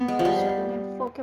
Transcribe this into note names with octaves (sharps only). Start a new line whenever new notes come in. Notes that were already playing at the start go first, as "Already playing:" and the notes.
Already playing: B3
G#3
F3
G3